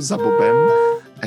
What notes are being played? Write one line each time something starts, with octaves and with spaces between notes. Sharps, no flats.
A#4